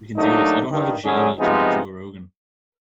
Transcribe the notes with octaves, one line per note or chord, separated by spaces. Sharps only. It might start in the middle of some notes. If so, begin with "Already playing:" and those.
D#2 F#3 A3 D4 D#4
G2 D#3
C2 F#2 D3 C#4 G#4
C3 F3 G#3 B3 D#4 F4